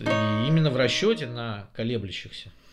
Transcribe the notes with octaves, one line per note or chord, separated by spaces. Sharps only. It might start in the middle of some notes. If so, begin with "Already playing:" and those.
D#4 C#5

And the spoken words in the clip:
И именно в расчете на колеблющихся.